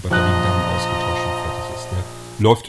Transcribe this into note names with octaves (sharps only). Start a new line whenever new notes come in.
A#1 F3 D#5 A#5 F#6